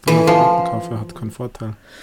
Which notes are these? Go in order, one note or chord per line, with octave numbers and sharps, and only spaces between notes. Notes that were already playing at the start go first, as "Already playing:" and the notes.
E3
F3